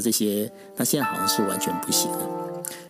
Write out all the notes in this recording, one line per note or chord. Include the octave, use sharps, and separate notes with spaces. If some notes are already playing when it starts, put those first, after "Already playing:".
G3
D4 A#4 E5 A5 E6
D#3 F3